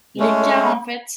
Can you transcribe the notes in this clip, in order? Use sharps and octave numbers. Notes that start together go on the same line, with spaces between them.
G#3 A3 C#4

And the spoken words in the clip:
L'écart en fait